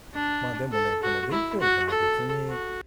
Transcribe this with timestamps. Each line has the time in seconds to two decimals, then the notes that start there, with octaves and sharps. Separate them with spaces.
0.14 D4
0.72 A4
1.02 F#4
1.31 E4
1.60 F#4
1.89 A4
2.49 F#4